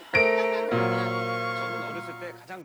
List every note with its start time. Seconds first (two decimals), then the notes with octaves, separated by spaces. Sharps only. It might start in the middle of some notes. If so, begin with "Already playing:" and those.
0.14 A3 A#4 C5 A#5 A#6 D7
0.71 A#2 F#3 F5 C#6